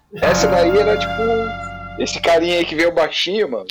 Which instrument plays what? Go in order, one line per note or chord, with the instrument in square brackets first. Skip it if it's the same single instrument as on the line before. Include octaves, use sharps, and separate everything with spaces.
[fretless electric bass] F#1 F#2 [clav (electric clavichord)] C#3 F3 F#3 [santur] D5 F#5 [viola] F5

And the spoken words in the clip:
Essa daí era tipo. Esse carinha aí que veio baixinho, mano.